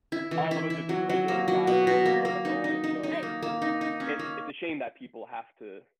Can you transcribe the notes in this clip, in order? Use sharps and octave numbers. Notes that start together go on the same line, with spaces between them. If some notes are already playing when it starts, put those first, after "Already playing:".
E4
E3
E4
E4
F#3
F#3
A#3
F#3
B2
B2
A#3
A#3
D#4
D#4
D#4
D#4
A#3
A#3
D#4
D#4
C#4
A#3